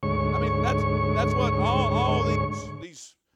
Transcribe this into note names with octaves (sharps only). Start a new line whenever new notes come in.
D2 G#2 C#5 C#6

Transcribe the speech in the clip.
I mean, that's, that's what all, all these, these